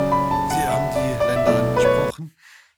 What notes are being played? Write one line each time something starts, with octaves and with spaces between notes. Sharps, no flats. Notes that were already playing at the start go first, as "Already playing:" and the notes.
Already playing: C#3 F#3 C#4 D5
B5
A5
F#5
E5
D5
D5
E5
B2 F#3 A3 E4 D5
B4
C#5